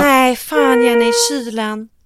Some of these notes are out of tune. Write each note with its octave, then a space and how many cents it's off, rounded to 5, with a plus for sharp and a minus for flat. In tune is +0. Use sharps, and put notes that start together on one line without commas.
A#4 +20